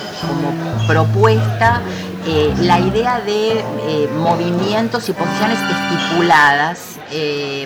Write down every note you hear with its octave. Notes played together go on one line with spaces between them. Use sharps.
E3
A2
F#2
C2
A#2 G#3 A3 D4 C5
G2 C#3 D5 G5 B5 D6 F6 F#6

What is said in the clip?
como propuesta eh, la idea de eh, movimientos y posiciones estipuladas,